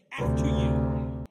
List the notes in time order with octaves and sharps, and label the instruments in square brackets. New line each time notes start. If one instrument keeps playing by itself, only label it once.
[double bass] D2 C3